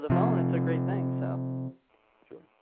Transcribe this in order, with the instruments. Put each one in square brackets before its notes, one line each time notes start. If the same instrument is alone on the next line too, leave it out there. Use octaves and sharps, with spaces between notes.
[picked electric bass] C3 F3